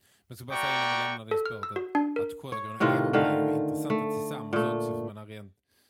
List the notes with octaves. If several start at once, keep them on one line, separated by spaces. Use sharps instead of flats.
A3 F#4 D5 G5 A#5 C#6
A4
F6
E6
F#4
D4
A#4
C#5
A2 C3 D#3 F4
D3 D#3 A3 F5
A3
A#2 A3